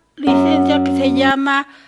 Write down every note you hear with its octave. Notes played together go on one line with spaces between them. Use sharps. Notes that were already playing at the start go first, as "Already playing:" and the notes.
F#2